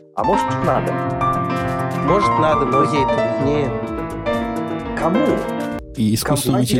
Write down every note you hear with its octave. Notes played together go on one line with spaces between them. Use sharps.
A5
C4 A#5
C3
C3
F3
C4
C3
C3 D6
F3
C4
C3
C3
F3 D6
E4 C6
A#2 C6
A#5
A#2 C6
A3 D6
E4
D6
A#2
A#2 A#5
A3 D5
E5
E4
A#2
A#2
A3
E4
E3
E3
A#3 D5
E4
E3
E3
A#3
E4
E3 C5
E3
A#3
D4